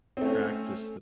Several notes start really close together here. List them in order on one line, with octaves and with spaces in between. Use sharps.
C4 A3 C#4